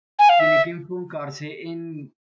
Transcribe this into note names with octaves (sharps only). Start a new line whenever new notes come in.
G#5
F5
E5